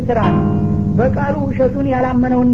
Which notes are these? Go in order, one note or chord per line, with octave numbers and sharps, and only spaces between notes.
G2 D#3 G#3 F4 C6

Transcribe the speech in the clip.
ስራ ነው። በቃሉ ውሸቱን ያላመነውን